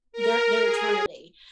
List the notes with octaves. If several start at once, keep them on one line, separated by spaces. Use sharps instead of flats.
A#4
G#4